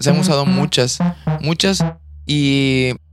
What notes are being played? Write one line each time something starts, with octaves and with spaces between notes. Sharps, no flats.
F3
F#3
F#3
F3
D#3
E3